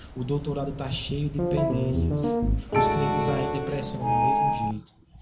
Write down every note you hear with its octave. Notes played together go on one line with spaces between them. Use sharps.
F3
E4
C3
E2
D3
A#3
G#1
A2 G#3 D4 F#4 A4 D7
D#4 G#5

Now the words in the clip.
O doutorado está cheio de pendências. Os clientes ainda pressionam do mesmo jeito.